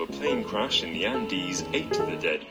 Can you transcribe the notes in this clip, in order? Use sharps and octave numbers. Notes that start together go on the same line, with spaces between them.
C#2
B4
E2 A4
E1
E2
E1
F#1 A4
D#3
E2
F#1
G#4
D#3 A4